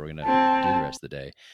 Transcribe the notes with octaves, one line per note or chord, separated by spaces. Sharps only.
C4 A5